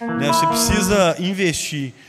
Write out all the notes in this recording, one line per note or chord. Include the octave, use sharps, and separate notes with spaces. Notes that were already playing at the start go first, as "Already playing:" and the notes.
Already playing: A#3
E3
E4
A#3
F#3